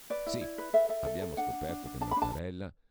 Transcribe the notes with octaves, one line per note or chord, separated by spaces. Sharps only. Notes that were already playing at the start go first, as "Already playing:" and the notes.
B4 D5
E4
E4
B4
A4 E5
A4 E5
A4
A4
D4 F#5
D4
D4
D4
D4 A5
B5
D4
A5